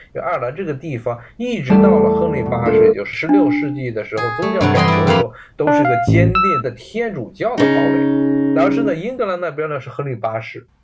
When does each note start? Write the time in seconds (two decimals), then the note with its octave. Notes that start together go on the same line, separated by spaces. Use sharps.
1.70 E2 G3 A3 D5 A5 D#7
2.46 B2
2.65 A3 A#3 D4 F4 A4 A#4
3.29 D4
4.17 G#4
4.42 A3
4.61 G2 C3 F#3
4.75 E3 G3 D#5 B5 C6
4.88 E4 D5
5.07 F2 A#3 G4 C5 F5 B5
5.67 D4
5.85 F5
6.07 A1
6.35 E6
7.58 C#3 D#4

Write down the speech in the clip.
因为爱尔兰这个地方一直到了亨利八世，也就十六世纪的时候，宗教改革的时候，都是一个坚定的天主教的堡垒。当时呢，英格兰那边呢是亨利八世。